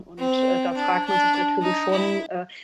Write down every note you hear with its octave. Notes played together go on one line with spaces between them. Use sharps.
C4
D4
D4
D#4
E4